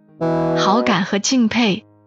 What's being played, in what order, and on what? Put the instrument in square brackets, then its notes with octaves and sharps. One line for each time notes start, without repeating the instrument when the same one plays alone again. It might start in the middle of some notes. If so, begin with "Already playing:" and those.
[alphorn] B2 [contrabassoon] E3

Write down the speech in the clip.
好感和敬佩。